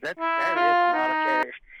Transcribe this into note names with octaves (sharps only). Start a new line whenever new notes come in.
E4
F4
D#4